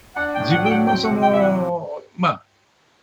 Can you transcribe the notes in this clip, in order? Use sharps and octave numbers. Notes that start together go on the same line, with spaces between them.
D4 F#5
G5
A2
F#5
F#3 G5
F#5
C4 G5
F#5
C3
G5
E3 E5
F#5